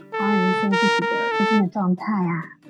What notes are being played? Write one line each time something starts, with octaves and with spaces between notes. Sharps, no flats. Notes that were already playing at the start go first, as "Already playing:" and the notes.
A4
A#4
A#4
A4